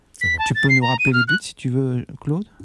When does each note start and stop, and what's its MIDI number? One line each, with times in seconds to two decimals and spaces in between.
0.21 0.37 95
0.39 0.49 81
0.55 0.66 93
0.69 0.78 96
0.82 0.97 82
0.99 1.11 99
1.13 1.23 89
1.28 1.36 90